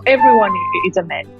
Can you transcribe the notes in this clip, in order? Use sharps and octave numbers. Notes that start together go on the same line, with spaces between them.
A5
C6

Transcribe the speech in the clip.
everyone is a man.